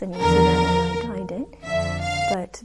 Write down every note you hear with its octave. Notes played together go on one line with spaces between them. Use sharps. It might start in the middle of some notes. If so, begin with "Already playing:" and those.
E2 D3 F3 A#4
F2 D3 F3 E5
F5